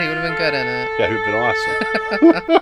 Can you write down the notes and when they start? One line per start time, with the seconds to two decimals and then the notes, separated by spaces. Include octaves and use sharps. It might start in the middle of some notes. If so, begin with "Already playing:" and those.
Already playing: F4
0.29 A4